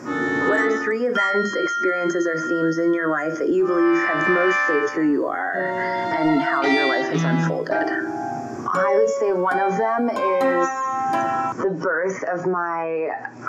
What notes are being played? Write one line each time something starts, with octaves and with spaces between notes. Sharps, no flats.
A#2 C#4 D4 F#4 A4 D#6
F6 A#6
C4 D4 D5
F#3 F5 A#5
E4
G4
E3
D#4 E4 G4 F5 G5 G#5
C#5
G5
C5
C4
E4